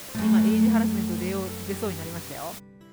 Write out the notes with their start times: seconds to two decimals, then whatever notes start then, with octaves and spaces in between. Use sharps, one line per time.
0.15 F#2 A3